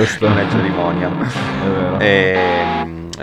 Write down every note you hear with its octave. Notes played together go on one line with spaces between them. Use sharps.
D3 D#3 F3 C#4
C#3 G3 C4
A#3 G4 F5 G#5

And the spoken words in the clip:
non, è, cerimonia. È vero. E, ehm,